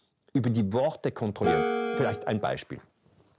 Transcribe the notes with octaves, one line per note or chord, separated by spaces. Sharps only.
A#3 G#4 A#4 F#5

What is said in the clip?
über die Worte kontrollieren. Vielleicht ein Beispiel.